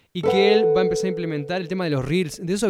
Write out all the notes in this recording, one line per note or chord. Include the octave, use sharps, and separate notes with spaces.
A4 B4 F#5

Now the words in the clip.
y que él va a empezar a implementar el tema de los reels, de esos